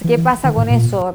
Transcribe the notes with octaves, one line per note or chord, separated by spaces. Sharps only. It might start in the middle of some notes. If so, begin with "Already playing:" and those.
E3
D#3
A2
A#2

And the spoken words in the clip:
¿Qué pasa con eso?